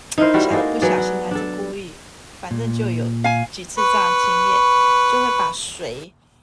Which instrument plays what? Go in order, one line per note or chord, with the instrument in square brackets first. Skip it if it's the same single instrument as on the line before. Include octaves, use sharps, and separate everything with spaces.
[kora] D#4 E4 A#4 C5
G3 E4 F#4
G#3 A#3 D#4 A4
F#3 B3 G#4 D5
F#5
D4 A4
[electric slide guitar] A#2
[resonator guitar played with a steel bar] F5 G#5
[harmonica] B4 C#6